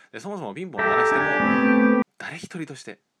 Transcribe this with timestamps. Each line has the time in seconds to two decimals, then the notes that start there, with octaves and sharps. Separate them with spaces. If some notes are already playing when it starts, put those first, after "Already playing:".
0.79 G4 A4 E5 A#5
1.12 D4 G#5
1.40 A3 B3 C4